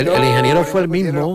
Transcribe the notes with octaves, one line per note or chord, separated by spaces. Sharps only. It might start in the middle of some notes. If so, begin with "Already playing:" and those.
Already playing: C#4
A4
D4
C#4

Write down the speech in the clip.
El, el ingeniero fue el los mismo.